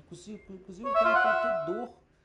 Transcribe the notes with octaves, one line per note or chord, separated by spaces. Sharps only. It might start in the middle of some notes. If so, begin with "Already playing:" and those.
C#5
E5
F4
F#5
E5